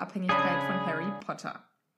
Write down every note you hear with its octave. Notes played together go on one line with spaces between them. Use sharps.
C#3 D4 G#4 B5